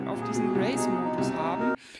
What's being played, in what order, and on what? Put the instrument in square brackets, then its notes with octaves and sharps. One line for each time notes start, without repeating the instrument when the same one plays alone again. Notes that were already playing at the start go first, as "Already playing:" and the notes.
Already playing: [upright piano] C2 C3
A#2
[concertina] G#4
[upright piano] B2
[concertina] G#4
[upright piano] C2 C3
[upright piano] B2 [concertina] D#4
[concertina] D#4
[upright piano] C2 C3
[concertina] D#4
[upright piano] B2 [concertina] A#4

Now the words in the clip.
auf diesen Race-Modus haben.